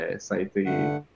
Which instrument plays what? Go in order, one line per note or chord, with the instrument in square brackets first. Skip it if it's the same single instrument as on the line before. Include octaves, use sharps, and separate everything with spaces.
[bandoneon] G2 A3 F#5 [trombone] D3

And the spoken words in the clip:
ça a été,